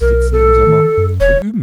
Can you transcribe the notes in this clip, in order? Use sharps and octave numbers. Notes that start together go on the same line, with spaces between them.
B1 A#4
A4
D#3
F#2
E1 C#5